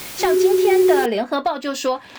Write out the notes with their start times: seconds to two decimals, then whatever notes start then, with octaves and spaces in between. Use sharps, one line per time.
0.19 F#4
0.31 G4
0.43 F#4
0.56 G4
0.68 F#4
0.91 G#4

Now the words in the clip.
像今天的联合报就说，